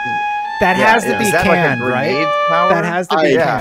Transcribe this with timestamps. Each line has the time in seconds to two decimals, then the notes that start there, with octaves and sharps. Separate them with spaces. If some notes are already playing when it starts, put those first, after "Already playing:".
Already playing: G#5
0.47 A5
1.03 G#5
2.12 D5